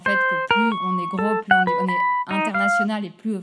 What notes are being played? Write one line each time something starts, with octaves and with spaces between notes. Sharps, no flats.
C5
A#4
C#6
A4
F#5
B4
B5
D#4
F5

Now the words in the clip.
fait que plus on est gros, plus on est, on est international et plus en